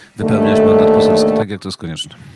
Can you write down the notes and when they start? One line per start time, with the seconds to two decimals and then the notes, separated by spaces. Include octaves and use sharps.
0.21 D#2 D3 A3